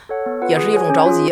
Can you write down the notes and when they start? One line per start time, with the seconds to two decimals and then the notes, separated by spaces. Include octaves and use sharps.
0.09 A4 C#5 F#5
0.26 B3
0.42 F4 B4 F#5
0.57 G#4
0.74 C#5 G#5
0.90 C#4
1.06 F4
1.11 G#4